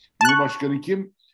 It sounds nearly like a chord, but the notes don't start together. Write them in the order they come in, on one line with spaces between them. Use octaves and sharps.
A5 F#6 C#6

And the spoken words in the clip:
Cumhurbaşkanı kim?